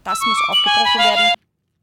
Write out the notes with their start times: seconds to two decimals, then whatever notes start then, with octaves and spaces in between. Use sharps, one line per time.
0.08 E6
0.21 C#6
0.36 D6
0.53 F#7
0.65 G#5
0.85 B5
0.98 F5
1.15 F5